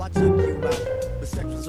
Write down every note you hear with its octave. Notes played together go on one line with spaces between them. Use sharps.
F#2 D#3 F#3 G4
A#4
B4
C5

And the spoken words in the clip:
I took you out. But sex was